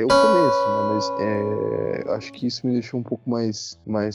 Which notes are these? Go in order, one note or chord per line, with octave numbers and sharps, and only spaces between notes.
C#4 B4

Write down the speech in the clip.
É o começo, né, mas é, acho que isso me deixou um pouco mais, mais